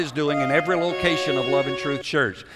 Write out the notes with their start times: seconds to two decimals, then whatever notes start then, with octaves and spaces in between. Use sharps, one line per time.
0.27 D#5 F5
0.90 F#4 C#5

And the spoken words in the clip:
is doing in every location of Love and Truth Church.